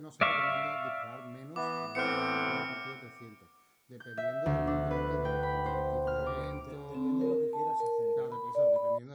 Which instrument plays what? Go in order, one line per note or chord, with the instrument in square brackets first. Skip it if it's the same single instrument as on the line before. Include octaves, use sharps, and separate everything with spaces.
[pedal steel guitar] D5 E5 F5 C#6 D6
[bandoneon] E3 B3 [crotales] D6
[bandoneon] A2 E3 B3 [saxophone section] C4 [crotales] F6 C#7
[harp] G6
E5
D2
D4
B4
G5
B5
C5
F6
D6
D7
[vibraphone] C4
A#4
A5
A#4
B5
D5
B5